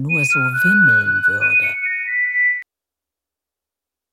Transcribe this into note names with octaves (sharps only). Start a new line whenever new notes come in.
D#7
F6
F#6
D#7
C#7
A#6
B6
B6